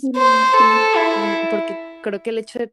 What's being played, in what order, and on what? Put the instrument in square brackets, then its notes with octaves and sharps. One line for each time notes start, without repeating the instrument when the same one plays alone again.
[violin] C5
A4
E4